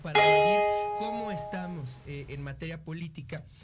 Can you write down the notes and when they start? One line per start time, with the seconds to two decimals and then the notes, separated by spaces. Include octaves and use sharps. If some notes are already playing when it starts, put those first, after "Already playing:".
0.15 G#4 D#5